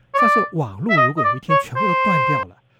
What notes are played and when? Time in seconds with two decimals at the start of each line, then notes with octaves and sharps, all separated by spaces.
0.14 C#5
0.18 D5
0.90 E5
0.97 D#5
1.17 D#5
1.24 D5
1.50 C#5
1.76 C5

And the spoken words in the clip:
像是网络如果有一天全部都断掉了，